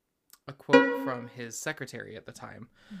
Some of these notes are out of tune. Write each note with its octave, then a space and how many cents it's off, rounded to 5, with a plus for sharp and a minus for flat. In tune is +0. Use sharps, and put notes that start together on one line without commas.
C#4 -40 B4 -40